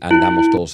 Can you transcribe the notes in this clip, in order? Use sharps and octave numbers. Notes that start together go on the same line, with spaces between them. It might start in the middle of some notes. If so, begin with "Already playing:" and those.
E4